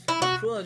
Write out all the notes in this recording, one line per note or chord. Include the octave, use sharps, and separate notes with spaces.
E4
F#4